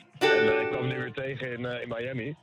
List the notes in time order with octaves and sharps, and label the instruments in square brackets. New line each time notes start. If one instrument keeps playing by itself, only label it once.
[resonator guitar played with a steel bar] D4 F#4 G4 A4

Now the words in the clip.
En eh, ik kwam hem nu weer tegen in, eh, in Miami.